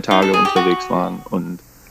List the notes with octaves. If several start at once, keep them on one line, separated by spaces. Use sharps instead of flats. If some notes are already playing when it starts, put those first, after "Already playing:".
D#4
A4
G#4
G4
F#4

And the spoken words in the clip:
Tage unterwegs waren und